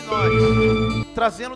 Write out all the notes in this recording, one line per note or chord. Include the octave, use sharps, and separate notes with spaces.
A#1 A2 A4 D6